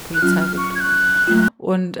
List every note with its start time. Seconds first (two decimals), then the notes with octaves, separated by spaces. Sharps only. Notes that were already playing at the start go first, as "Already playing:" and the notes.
0.14 F#6
0.22 F#3 C#4 F4 F6
0.40 F6
0.57 C#6
0.75 G#6
0.80 F#6
1.27 F#3 A3 F4